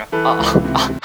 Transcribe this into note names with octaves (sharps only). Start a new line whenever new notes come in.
E3 A4 B4
C#2
C3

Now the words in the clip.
啊啊啊！